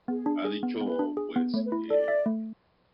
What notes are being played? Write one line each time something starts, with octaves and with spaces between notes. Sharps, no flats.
B3 G#4
D4
G#4
B3
B3 B4
D4
G#4
B3
A3 C#5
B4
E4
A4 D5
E5
A3